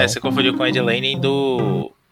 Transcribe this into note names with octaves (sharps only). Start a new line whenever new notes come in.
A#2 G3 C4
C#4
D#4
C#3 G3
C3 F3
C#3 G3 G4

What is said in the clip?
É, você confundiu com o Ed Laning do,